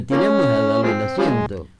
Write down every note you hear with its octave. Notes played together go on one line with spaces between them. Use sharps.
F3 A#3 C#4
F3 G#3 C4
C#3 F3 G#3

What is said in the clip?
tenemos es a darle el asiento.